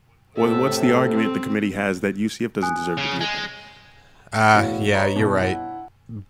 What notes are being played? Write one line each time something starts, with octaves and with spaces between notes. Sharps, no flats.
A2 C3 A4 E5 A5
C4
G#5 D#6 F#6
C#3
G#3
E1 A2 E4 F#4 C#5 F5
B4 C#5 D#5 A#5 B5
E2 G2 B2
E4 F#5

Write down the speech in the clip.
Well, what's the argument the committee has that UCF doesn't deserve to be in there? Uh yeah, you're right.